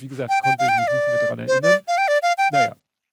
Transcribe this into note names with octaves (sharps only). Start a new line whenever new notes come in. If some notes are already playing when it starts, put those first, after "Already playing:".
G5
G5
F5
G5
F5
D5
C5
D5
F5
G5
D5
F5
G5
F5